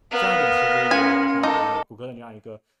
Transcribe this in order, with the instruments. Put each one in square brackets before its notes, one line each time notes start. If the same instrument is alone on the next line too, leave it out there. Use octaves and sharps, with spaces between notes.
[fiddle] B3 [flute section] A#4 F5 F6
[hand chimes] C#4 C6 C#7 [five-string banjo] G#5
[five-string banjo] D#4 [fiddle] A4 [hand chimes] A5 D6